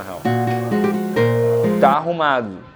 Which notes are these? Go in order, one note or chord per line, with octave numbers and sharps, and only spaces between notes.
A#2 F#4
F#4
F3 G#3 F#4
G4
F#4
A#2 A#4 C5
F3 G#3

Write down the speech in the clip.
real. Tá arrumado,